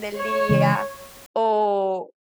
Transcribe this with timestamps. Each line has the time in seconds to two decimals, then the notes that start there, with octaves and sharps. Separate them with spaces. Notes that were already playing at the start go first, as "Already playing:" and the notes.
0.17 C#5
0.49 C#3 E3 G#3